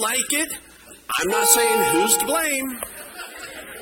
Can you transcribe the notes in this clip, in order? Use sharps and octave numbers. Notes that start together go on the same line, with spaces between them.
A#4 G#5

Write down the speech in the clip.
like it, I'm not saying who's to blame.